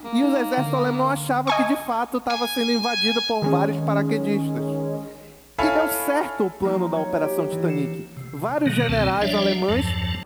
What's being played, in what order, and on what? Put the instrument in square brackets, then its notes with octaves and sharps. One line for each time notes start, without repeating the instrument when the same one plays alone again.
[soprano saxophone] A#3
[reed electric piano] D#4
D3
[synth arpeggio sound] D#5 G#5 C#6
[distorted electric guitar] G#5
[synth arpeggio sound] D#3 G#3 C#4
[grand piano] E4 A4 C#5 F5 G#5 B5
[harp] F3 F#3 A#3 C4 D#4
F#4 C#5
G4
E3
C7 C#7 E7
[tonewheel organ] C3
B2 D3 D#3 F#3 A#3
C#2 B2 D#3 C4 A5
F3 G3 D4 C#5 D5 E5
E2 G2 F3 F#3 A5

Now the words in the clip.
E o exército alemão achava que de fato estava sendo invadido por vários paraquedistas. E deu certo o plano da Operação Titanic. Vários generais alemães